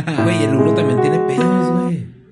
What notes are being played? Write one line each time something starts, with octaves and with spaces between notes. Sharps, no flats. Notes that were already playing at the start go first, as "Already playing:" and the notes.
A2
G#3
F#4
B3